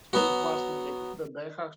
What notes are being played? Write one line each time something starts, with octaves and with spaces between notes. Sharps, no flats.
F#3 B3 F#4